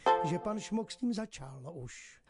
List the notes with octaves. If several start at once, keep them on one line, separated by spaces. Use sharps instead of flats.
F3 A4 C5